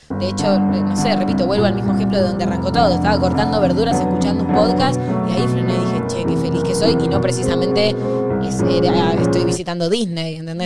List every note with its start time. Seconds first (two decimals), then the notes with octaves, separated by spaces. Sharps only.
0.10 G1
0.39 G2 D3
0.68 G1
0.98 G2 D3
1.27 C2
1.56 A#2 G3
1.86 C2
2.15 A#2 G3
2.45 F1
2.74 F2 D3
3.03 F1
3.32 F2 D3
3.62 F2
3.91 D3 F#3 B3
4.20 F2
4.49 D3 F#3 B3
4.78 B2
5.07 F#3 A3
5.37 B2
5.66 F#3 A3
5.96 F#1
6.25 E2 C3 E3
6.54 F#1
6.83 E2 C3 E3
7.13 B2
7.42 G#3 C4
7.71 B2
8.00 G#3 C4
8.30 C2
8.59 A#2 F3 G#3 C#4
8.88 C2
9.17 A#2 F3 G#3 C#4